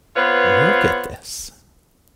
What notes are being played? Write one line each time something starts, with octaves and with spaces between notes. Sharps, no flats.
B3 C4 F4 B4 C#5